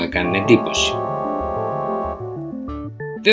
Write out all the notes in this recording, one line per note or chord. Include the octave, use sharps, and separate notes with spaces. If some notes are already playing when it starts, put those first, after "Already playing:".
F3 G#3 A3 C4 G4 C#5